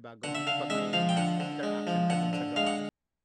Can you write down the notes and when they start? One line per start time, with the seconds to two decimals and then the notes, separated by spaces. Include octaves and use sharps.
0.24 D3 F#5
0.35 E5
0.47 D3 F5
0.70 G#3 E5
0.93 F3 F5
1.09 G5
1.17 D3 F#5
1.40 D3
1.63 G#3
1.87 F3
2.10 D3 F#5
2.33 D3
2.56 G#3 F5
2.67 F#5